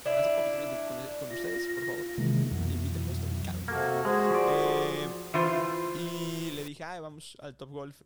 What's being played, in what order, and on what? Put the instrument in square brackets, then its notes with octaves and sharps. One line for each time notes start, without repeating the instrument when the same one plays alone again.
[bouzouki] D4 E4
[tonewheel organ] F4 A#6
C3 D#3 E3 G#3 A#3
F2 B2 E3 F#3
[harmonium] C3 F#4 A4 [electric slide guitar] A#3
[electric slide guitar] G#3 [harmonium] F#4 G#4 C5
[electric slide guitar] F3 D5
[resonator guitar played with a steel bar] E3 F4 C5